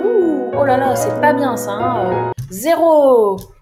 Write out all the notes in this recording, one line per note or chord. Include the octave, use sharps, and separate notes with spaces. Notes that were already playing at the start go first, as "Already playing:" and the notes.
Already playing: B3 F#4 F#5
G#3
A#2 C#5
B4
A#2 C#5
F5
D#4 D#5
B3
G#3
A#2 F4 F5
F#4 F#5
A#5
A#2 G#4 G#5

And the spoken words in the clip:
Ouh, oh là là, c'est pas bien ça. Hein, euh, zéro.